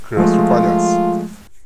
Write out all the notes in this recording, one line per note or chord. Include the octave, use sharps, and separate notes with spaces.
F3 G#3 A3 F4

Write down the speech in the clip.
Krusty o Palhaço.